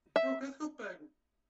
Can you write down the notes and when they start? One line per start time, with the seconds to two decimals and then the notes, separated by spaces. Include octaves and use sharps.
0.16 E5